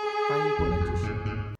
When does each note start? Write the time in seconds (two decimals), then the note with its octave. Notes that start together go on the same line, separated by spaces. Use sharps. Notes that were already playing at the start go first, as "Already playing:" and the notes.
Already playing: G#4
0.59 F2
0.80 F2
1.03 G#2
1.25 G#2